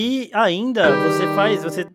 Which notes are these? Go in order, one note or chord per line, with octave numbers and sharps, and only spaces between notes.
D#3 G3 G4 G#4 B4 G6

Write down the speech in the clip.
E ainda você faz, você